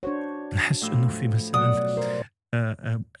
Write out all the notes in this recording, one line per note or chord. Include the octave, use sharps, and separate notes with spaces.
D4 F#4 C5 C#5
A2 F3 E6
B2 F#3 D5 F#5 D#6
A#4 C5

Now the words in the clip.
نحس انه في مثلا آه، آه،